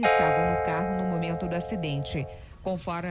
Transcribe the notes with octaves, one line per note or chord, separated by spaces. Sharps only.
A4 C5 D#5 F5 F#5 G#5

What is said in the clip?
estavam no carro no momento do acidente. Conforme